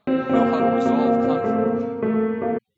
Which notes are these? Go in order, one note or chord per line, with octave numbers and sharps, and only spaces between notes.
C4
C4
A#3
A#3
A#3
A#3
C4
A3
A#3
A3
A#3